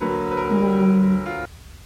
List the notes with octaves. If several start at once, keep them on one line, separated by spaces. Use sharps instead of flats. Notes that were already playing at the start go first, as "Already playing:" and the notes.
Already playing: D2 D3 F#3 A#3 B4
B4
A#4
F4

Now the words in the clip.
嗯，